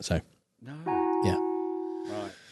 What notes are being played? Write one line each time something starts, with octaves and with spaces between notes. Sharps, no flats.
E4 F#4 F#5 G#5 A#5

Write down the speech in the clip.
So yeah, Right.